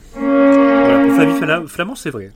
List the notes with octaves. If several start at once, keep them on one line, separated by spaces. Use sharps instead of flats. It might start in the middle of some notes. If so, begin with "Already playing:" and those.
A#3 C#4